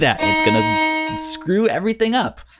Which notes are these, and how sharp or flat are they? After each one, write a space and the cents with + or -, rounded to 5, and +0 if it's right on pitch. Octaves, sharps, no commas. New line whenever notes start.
D#4 +20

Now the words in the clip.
that. It's gonna screw everything up.